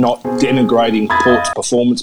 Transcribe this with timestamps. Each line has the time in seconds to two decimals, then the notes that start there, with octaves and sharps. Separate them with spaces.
0.24 B2 C4 G#4
1.10 B5 D#6 G#6 A6
1.29 D#5 F5 D#6